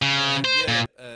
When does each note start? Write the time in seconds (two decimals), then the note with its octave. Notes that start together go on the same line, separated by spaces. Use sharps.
0.02 C#3
0.45 C5
0.68 A#2